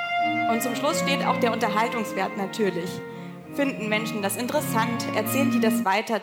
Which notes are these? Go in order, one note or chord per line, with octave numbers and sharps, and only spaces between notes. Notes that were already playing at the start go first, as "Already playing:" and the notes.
Already playing: F5
A#2 A3 D#4
C#3 A3 C4 D#5
F#2 F3 A#3 F4 C#5
A#2 A3 C#4 C5
F2 D#3 A3 C5
C#3 A3 D#4
D#3 A3 C#4 F4 A#4
F#2 F3 C4
F#2 C#3 F3 A3
F2 C3 D#3 D#5
D#3 A#3 C#4
A2 F#3 A3
F2 C#3 F3 C4 F4 C#5
A2 F#3 A3 C#4 F4
A#2 F#3 A#3 F4 D#5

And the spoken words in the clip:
Und zum Schluss steht auch der Unterhaltungswert natürlich. Finden Menschen das interessant? Erzählen die das weiter?